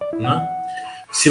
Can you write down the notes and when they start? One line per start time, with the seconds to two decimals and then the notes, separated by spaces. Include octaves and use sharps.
0.01 D5
0.13 E4
0.24 F#5